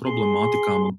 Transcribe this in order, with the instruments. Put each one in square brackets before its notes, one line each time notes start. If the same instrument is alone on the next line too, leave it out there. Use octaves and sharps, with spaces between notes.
[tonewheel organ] G#4 C6